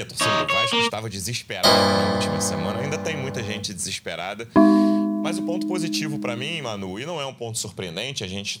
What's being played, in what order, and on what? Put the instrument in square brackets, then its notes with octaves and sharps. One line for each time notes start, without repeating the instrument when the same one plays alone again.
[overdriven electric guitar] D#4 C#5
C#5
A#3
[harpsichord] G2 A#2 F3 E4 D#5
[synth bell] G#3 D#4